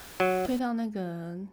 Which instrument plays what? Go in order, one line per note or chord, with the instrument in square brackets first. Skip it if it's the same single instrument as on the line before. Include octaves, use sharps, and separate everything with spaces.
[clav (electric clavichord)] F#3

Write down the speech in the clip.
推到那个